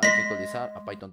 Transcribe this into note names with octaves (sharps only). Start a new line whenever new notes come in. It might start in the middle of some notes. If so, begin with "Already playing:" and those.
G#3 A#6 B6